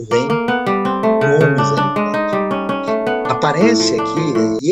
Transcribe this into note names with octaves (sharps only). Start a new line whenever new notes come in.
A#3
A#3
B3
G3
C4
A3
C#3
C#3
D4
D4
G#3
D#4
G3
C#4
C#4
A3
B3
D4
D4
A2
F3
D4
F3
A2